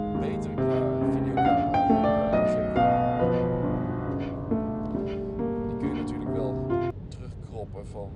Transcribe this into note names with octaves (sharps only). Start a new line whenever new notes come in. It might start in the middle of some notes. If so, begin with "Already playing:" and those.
Already playing: D#3 G#3 F5
D#2
C3
C#2
F#5
A#1 F5
G5
A3
D5
B1 D#5
B2 F5
F3 B4
G1
C#3
A3
G3
A#3
D2
C3
F4